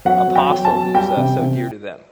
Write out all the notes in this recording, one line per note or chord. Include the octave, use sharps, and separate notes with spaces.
F#3 F#5
F#3
G5
F#3
A5
F#3
G3 G5
C3
C3